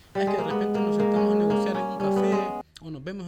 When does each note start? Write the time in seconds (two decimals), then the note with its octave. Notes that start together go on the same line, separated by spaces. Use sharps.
0.15 G3
0.27 G#3
0.38 A#3
0.50 G#3 B3
0.75 A#3
1.00 A#3
1.16 C#4
1.50 A#3
1.74 C#4
1.99 G3 C#4
2.16 B3
2.32 G#3